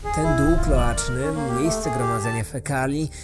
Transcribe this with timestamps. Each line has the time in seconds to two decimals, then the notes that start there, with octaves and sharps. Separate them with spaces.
0.04 G#4
0.23 E4
0.56 F4
0.75 D5
0.97 A#4
1.22 C#4
1.35 A#3
1.48 G4
1.62 A3
1.83 G#4
1.99 G4
2.24 A5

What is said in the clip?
Ten dół kloaczny, miejsce gromadzenia fekali,